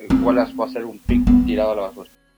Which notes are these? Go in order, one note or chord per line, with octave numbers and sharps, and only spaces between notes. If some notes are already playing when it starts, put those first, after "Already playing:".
C4
B3
B3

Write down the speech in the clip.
Wallace va a ser un pick tirado a la basura.